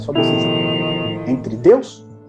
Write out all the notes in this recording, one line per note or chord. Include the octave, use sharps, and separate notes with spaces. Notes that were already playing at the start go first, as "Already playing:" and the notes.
B2 D#3 F3 E4 G4 A4 F7